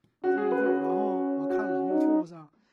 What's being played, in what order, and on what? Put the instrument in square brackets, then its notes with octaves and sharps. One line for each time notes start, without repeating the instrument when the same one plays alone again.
[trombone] C#4 [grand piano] F#4
[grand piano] G#4
B4
F#4
F#4
[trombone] D#4